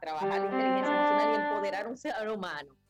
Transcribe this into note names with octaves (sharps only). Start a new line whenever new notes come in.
G3
C4
D4